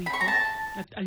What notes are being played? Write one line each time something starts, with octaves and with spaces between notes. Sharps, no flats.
B5
C#6
A#5
A5